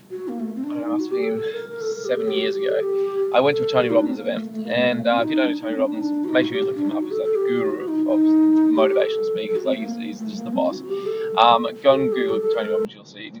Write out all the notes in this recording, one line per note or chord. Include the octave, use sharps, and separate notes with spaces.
F#4
A#3
A3
C4
D4
D#4
F#4
G4
A4
A4
A#4
A#4
A4
A#4
G4
A4
G4
F#4
G4
G4
A4
G4
A4
F#4
D#4
D4
C4
A#3
A3
A3
A#3
A3
A3
A#3
C4
F#4
D#4
D4
D#4
D4
C4
D4
D#4
D4
F#4
D#4
F#4
G4
D4
D#4
F#4
A4
A4
G4
D#4
F#4
D#4
D#4
G4
G4
A4
A4
F#4
C4
A3
A#3
A3
A#3
C4
F#4
G4
A4
G4
A4
G4
A4
A4
A#4
A4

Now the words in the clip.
Know, must have been seven years ago. I went to a Tony Robbins event, and uh, if you don't know Tony Robbins, make sure you look him up. He's like the guru of, of motivational speakers. Like he's, he's just the boss. Um, go and Google Tony Robbins, you'll see.